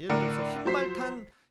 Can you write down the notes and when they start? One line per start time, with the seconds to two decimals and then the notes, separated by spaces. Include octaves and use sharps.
0.09 A2 D3 A#4 D5 C#7 D7
0.65 F3 F#3 C5 B6 C7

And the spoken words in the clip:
예를 들어서 흰말탄,